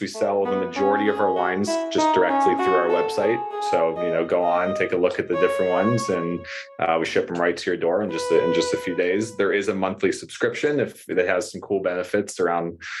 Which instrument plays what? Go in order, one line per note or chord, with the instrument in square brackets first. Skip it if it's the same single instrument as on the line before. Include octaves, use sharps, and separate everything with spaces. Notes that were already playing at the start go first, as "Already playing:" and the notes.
[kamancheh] A3
B3
C#4
G#4
F#4
E4
D#4
C#4
F#4
A4
G#4
G#4
D#5
D#5
C#5
B4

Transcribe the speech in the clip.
We sell the majority of our wines just directly through our website. So, you know, go on, take a look at the different ones and uh, we ship them right to your door in just, a, in just a few days. There is a monthly subscription if it has some cool benefits around